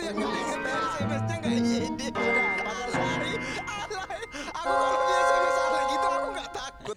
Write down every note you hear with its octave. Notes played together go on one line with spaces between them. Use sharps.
G3 G#3 G#4
A3 C#4 D6
D#3 F3 A#5
D#4 B5 C#6 D#6
C2 F#2 A4
A2
A#3
D#4
G3 A#3 D#6 C7
D#2 B2 F3
C#4 C5 F5